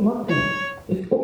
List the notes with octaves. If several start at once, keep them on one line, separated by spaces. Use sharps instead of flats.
C#5